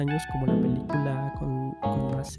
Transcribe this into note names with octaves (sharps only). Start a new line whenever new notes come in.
F#5 G#5 A5
A#1 F2 G#2 B2 A3
E4 G#5
G#2 A#3 C#4 G#4